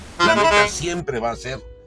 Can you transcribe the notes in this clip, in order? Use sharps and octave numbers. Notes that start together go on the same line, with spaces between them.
F3
E4
G#3
E4
G#3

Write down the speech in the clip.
La meta siempre va a ser